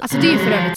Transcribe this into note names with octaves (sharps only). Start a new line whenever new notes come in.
C#3
F#3
G#3
F#3
F3